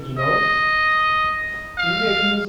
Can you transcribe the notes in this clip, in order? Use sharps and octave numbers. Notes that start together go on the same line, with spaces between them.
D#5
F5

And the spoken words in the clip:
de nós e ele nos